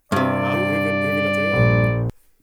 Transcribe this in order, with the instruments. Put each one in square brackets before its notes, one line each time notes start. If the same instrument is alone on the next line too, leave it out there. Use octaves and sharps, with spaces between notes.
[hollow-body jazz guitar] G2 C3 [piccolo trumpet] D5
[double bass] A#1